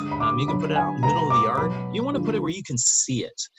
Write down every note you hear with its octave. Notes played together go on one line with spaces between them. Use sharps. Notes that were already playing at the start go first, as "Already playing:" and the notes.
Already playing: D3 G#3 D#6
B5
D6
D3 F#3 B5
G#5
B2 G#3 A#5
D6
B2 F#3 B5
D3 F3 G#3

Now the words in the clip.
Um, you can put it out in the middle of the yard. You want to put it where you can see it.